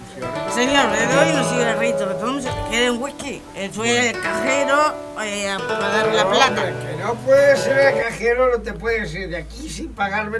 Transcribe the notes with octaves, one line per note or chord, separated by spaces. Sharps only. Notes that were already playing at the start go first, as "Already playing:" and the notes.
E4
D4
E4
D4
G#3
F#3
E3
E3
G#3
B3
C#4
D4
F#4
E4
D4
B3
A3
A3
A3
D3
B2
C#3
B2
C#3
D3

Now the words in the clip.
¿Cigarrito? Señor, le doy unos cigarritos. Entonces, ¿quieren whisky? Eh, Fui al cajero eh, a pagar la No, plata. hombre, que no puedes ir al cajero, no te puedes ir de aquí sin pagarme